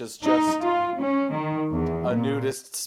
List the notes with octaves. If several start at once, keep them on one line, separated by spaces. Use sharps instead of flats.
D#4
F4
C#4
D#3
E2
A#2